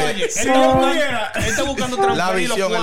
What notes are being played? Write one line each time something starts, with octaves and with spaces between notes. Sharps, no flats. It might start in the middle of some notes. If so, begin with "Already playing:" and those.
C4
G4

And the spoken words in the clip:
Oye, él, Si está yo buscando, pudiera- él está buscando La transferir los visión él